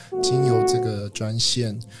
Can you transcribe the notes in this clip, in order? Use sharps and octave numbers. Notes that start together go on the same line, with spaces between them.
G1 A3 F#4